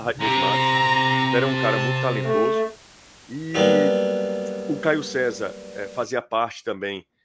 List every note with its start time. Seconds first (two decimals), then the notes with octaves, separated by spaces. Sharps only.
0.21 C3 C4 A#5
1.47 A5
2.24 A3
3.54 F#3 G3 A#3 B3 D4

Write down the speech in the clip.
Rádio Vezes Mares. O Antero é um cara muito talentoso. E o Caio César é, fazia parte também